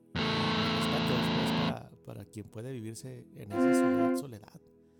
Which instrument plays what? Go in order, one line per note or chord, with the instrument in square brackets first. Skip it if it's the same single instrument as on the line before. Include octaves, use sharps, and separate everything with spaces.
[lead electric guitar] E2 A3
[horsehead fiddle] C4 F4